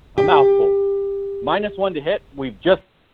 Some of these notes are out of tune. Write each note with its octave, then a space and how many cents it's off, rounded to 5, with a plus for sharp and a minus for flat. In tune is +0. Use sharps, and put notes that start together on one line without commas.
G4 +20